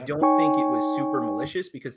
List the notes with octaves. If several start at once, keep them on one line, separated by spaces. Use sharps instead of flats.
D#4 C#5 G5 G#5 C#6